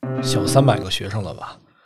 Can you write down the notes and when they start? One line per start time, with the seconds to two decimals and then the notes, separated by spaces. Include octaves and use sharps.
0.03 C3
0.18 C3
0.32 D#3
0.47 C3
0.61 C3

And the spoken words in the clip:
小三百个学生了吧？